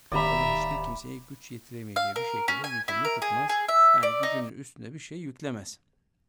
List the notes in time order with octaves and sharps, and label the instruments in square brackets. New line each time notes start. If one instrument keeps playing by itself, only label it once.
[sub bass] D1 [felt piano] G#1 D#2 G4 [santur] D5 B5 [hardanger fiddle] E5 A#5
[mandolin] F5
A#4
C#4
G#5
E4
A#4
G#4
G#4
E5
D5
D#4